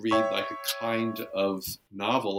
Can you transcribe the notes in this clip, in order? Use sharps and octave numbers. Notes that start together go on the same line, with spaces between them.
C#5 E5 G5 C#6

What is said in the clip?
read like a kind of novel